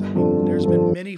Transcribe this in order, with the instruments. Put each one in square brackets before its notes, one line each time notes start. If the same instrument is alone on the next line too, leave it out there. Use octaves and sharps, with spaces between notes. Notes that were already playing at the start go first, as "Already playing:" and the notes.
Already playing: [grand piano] G1
F2 F3 D4 A4
G1
F2 F3 D4 A4